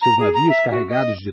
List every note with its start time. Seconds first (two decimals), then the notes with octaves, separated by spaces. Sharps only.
0.01 A#5
0.19 G#4
0.34 A#5
0.49 E5
0.71 F#4
0.90 D#5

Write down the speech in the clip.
seus navios carregados de